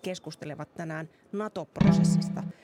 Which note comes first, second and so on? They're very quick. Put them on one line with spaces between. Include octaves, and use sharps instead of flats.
F#3 G3 E3